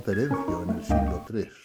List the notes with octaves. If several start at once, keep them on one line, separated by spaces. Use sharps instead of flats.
G#6
C#4 A#4 C#6
D#4
A3
C#2 G2 A#3 D#5 G5
C#6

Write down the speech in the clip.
Terencio en el siglo III